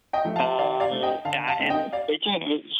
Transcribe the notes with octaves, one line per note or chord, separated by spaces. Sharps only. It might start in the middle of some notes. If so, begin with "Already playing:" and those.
D#5 G5
F3 A3
F5 A5
D#3 D5 F5
D5 F5
A3 D4
D#5 G5
D3 F5 A5
F5 A5
A3 C4 D#4
D#5 G5
D5 F5